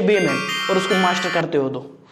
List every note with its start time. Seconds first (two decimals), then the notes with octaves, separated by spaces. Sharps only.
0.14 G6 C7 F7
0.27 C#6 D6 F6 B6 D7 D#7
0.48 D#6 A#6 C7 F7 G7
0.63 E6
0.89 C#6 F6 F#6 A6 D7 F#7
1.17 D#6 A#6 B6